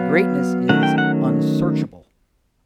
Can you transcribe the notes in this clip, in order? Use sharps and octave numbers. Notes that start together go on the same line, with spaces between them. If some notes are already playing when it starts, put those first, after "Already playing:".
Already playing: F#3 B3 F5
D#3 F#3 A3 C#4 F#5
G5
F#5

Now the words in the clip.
greatness is unsearchable.